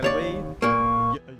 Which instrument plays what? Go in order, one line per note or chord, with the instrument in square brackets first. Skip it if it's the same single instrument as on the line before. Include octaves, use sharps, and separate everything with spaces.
[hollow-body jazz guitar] D#2 C#5 D5
[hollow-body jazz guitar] A#2 A#3 [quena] C#6